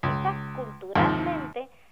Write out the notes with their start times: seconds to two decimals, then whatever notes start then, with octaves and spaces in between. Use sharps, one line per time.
0.03 C#2
0.96 D#2 G#2 C3 F3